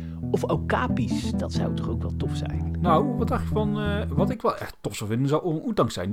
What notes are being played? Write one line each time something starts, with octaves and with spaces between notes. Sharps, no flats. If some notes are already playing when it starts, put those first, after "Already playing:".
Already playing: E2
B2
E2
B2 G3 B3
A3 D4
E2 A3
G3 B3
B2 E3 A3
E2
D3
E2
D3 G3 B3
E2
D3
E2
D3 G3 B3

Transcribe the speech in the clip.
Of okapis, dat zou toch ook wel tof zijn. Nou, wat dacht je van... eh, wat ik wel echt tof zou vinden, zou een oetang zijn.